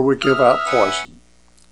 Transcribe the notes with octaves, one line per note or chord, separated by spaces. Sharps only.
E5 D#6 F6
C#4 B4 F#5